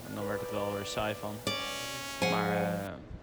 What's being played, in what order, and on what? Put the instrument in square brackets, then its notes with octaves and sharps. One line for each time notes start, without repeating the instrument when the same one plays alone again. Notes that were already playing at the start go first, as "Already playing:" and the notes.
[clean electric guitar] B4 [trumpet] D5
[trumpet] C#4 [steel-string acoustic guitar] D5
[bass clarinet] F3 [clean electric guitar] G#4 C5 [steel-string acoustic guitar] F#5 G#5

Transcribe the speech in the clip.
En dan werd het wel weer saai van. Maar eh,